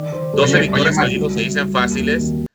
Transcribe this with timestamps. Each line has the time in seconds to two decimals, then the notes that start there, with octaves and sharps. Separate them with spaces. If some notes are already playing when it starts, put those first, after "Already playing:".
Already playing: D#3 D5
0.12 D#3 C5
0.33 F#2 A4
0.54 C2 G4
0.75 C2 F#4
0.95 C2 F#4
1.16 C2 F#4
1.37 C2
1.57 C2
1.78 D#2
1.98 D#2
2.20 D#3